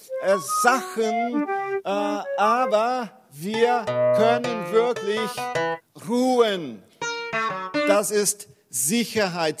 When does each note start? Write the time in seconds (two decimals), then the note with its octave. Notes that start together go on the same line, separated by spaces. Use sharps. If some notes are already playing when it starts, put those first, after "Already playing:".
0.09 C5
0.31 C#6
0.47 D#6
0.68 F#4
1.02 F5
1.32 D4
1.46 G4
1.91 D4
2.23 C#5
2.39 D6
2.59 C5
3.54 A4
3.87 B2
4.44 F3
4.96 A4
5.17 B3
5.37 B3
5.55 E3
7.01 A#4
7.33 A3
7.50 F#3
7.74 D4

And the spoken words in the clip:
äh, Sachen, äh, aber wir können wirklich ruhen. Das ist Sicherheit.